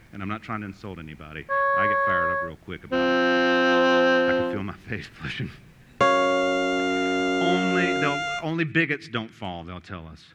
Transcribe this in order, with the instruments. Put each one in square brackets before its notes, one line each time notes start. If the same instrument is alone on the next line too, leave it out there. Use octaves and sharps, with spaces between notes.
[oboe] C#5
[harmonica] F3 C4
[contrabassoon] F#2 [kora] C#5 [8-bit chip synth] F5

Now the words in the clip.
And I'm not trying to insult anybody. I get fired up real quick about it. I can feel my face flushing. only, they'll, only bigots don't fall, they'll tell us.